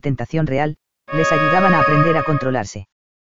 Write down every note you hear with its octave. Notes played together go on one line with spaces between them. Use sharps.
C#5 D#5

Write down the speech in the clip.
tentación real, les ayudaban a aprender a controlarse.